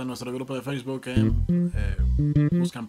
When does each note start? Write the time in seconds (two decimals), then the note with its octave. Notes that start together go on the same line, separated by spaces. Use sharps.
1.16 A2
1.29 F1
1.49 F3
1.74 D1
1.98 B1
2.19 D3
2.36 D3
2.52 F3